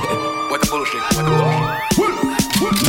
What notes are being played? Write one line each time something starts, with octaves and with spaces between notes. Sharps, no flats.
D#4 A4 D5
D#3 F4
B2 D3 A#4